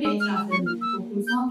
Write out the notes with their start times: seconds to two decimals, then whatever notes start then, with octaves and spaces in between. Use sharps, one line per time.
0.05 G#3 E6
0.20 F6
0.35 E6
0.51 C#6
0.59 C4
0.66 A#3 F6
0.81 E6
1.27 G6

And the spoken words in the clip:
ve etraflarındaki toplumsal